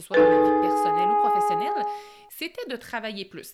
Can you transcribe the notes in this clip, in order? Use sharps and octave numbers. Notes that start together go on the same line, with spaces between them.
D#4 G#4 A4 B4